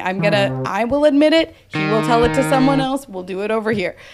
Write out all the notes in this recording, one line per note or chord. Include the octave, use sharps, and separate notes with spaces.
E3
C3
D#3